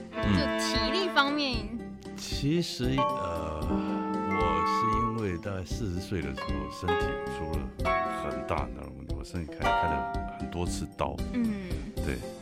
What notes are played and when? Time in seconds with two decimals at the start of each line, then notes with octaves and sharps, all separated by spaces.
0.13 A3 E4
2.98 D5 A5 C#6
3.70 G3 D#4 A4
4.31 C#6 C7
6.37 C#5 C6
6.88 G#4 C#5
7.85 E4 F#4 C#6
9.63 G4 D5 F5 A#5